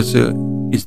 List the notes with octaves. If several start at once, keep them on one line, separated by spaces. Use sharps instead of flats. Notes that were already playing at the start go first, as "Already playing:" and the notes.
Already playing: B2 G#3 F#4
C#4